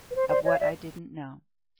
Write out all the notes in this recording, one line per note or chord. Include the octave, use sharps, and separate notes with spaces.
B4
C5
C5 D5
C#5 D#5
F5
D5 E5